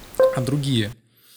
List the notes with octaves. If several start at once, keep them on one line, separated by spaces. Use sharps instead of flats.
C5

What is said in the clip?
а другие.